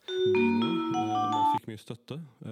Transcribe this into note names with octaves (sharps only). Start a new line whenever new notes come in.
F#4
A#3
E4
F#5
D4
A5